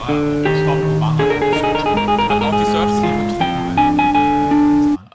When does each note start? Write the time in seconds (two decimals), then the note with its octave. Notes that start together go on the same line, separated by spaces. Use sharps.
0.09 D3
0.45 D#3 G4
0.82 D#3
1.19 D3 G#4
1.30 A#4
1.42 G#4
1.53 D#4 A#4
1.63 G#4
1.75 A#4
1.86 G#4
1.93 G#2 A#4
2.08 G#4
2.19 A#4
2.30 G#2 G#4
2.41 A#4
2.52 G#4
2.67 G#2
3.03 F4
3.40 F2 G5
3.77 D4 G#5
3.99 G#5
4.15 D3 G#5
4.51 D4